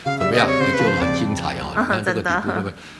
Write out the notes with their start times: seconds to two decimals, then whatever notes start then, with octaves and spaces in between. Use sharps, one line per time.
0.05 C#3 F5
0.19 G3 E5
0.33 D#5
0.43 C4 C#5
0.60 C#3 C5
0.74 B4
0.79 F3
0.88 C5
0.97 F2 D5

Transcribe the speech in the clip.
怎么样？哎，就是很精彩啊！你看这个 底部对不对？